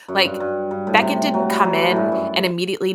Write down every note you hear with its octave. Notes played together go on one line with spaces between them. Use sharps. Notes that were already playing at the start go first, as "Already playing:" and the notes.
F#2
G2
G2
G2
A2
C3
F#3
G3
F#3
E3
A2
G2
F#2